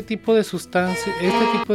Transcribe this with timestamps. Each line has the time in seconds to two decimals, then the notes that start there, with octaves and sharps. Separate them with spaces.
0.86 A#4
1.23 A#3 G#4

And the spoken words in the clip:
tipo de sustancias, este tipo